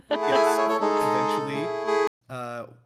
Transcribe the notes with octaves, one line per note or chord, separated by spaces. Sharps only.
A3 E4 G#4
F#5 A5
E5 G#5
F#5 A5
C#5 E5
A4 C#5
G#3 D#4 G#4 A4
A3 E4 G#4
G#4